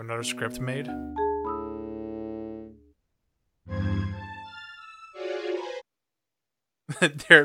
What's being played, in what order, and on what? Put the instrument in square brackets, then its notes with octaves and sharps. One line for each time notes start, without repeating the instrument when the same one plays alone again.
[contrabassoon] B2
[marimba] D2
G#4 A5
[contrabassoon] A2 [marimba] B5 D#6 E6
[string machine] E2 G2 C5 G#6
A5
F6 A6
E6
F4 F#4 G#4 C#5 D5
B4 C5 G#5 A#5 B5